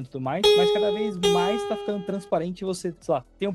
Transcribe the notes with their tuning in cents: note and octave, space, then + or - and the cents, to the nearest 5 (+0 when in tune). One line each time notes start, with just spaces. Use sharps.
G#4 +5
G#4 -40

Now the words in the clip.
e tudo mais, mas cada vez mais tá ficando transparente você, sei lá, tem um